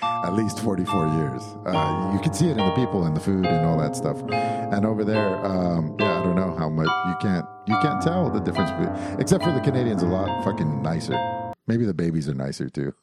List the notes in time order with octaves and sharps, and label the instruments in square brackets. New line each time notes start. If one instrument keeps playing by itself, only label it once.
[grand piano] A#2 [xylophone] F5 A5 D6
[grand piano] A#2
G#2
A2
[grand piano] G#2 [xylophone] F5 A5 D6
[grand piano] G#2
[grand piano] F#2 [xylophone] A#4 D#5 G5 A#5 C#6
[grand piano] G#2
G2
G2
[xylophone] A#4 D#5 G5 A#5 C#6
[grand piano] B2 [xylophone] G#4 C5 F5 G#5
[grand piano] C3
C#3
A#2
[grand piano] A2 [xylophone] G#4 C5 F5 G#5
[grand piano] A2
A#2
A2
G#2
[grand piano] G2 [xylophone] G4 C5 E5 A5 C6
[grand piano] G2
A2
G#2
[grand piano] G#2 [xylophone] G4 C5 E5 A5 C6
[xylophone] F#5 B5 D6 F6
[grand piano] G2 [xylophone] F#5 B5 D6 F6
[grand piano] F#2
E2
[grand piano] F2 [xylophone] E5 G5 B5 D#6 G6
[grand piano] G2
G2
G#2
[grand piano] A2 [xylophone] E5 G5 B5 D#6 G6
[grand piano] G#2
G2
F#2
[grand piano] B2 [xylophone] C5 F5 A#5
[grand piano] A#2
A2
A#2
[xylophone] C5 F5 A#5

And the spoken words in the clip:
at least 44 years. Uh, you can see it in the people and the food and all that stuff. And over there, um, yeah, I don't know how much you can't, you can't tell the difference, except for the Canadians a lot fucking nicer. Maybe the babies are nicer too.